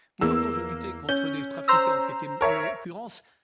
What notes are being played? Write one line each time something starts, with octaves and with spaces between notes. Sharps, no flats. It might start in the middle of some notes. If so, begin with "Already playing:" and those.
E2 A#3 E6
C#4 G6
C5 A#5 E6
A#4 C#5 E5